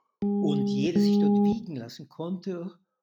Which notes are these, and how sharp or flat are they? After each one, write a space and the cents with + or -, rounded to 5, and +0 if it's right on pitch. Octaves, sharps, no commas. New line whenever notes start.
G#3 -45
G#3 -30